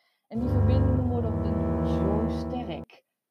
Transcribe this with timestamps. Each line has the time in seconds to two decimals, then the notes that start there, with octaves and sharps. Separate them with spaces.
0.38 D2 G2
1.05 D#2 E3